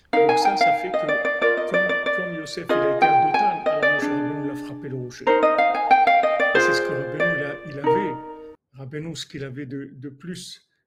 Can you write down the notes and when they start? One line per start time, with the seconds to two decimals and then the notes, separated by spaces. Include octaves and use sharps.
0.13 D#4 A#4 F5
0.29 G#5
0.45 G5
0.61 F5
0.94 D#5
1.08 D5
1.25 D5
1.41 F4 A#4 D5
1.57 D#5
1.74 D5
1.89 D5
2.06 D5
2.69 F4 G#4 D#5
3.02 G5
3.34 G#5
3.66 D#5
3.82 D5
3.98 D4 G#4
5.27 D#4 A#4 C5
5.43 D#5
5.58 F5
5.75 G#5
5.91 G5
6.07 F5
6.23 D#5
6.40 D5
6.54 F4 G#4 C5
7.20 D5
7.84 D#4 A#4